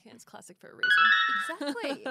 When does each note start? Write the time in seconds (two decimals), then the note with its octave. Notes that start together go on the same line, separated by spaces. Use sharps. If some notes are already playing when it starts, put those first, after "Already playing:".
0.83 F#6
0.90 G#6
0.98 E6
1.05 A6
1.12 A#6